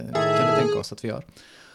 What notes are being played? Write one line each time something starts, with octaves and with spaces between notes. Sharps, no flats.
A2 D#3 G#4 A4 E5